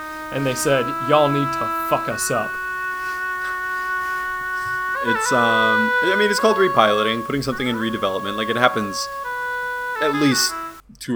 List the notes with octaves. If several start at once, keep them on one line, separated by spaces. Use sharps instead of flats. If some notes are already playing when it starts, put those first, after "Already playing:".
Already playing: D#4
E4
F#4
C#5
B4
A4
B4
C#5
F#4
G#4
A4
B4
C#5
B4
A4
G#4
F#4
E4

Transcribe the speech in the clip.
And they said, y'all need to fuck us up. It's um, I mean, it's called repiloting, putting something in redevelopment. Like it happens at least two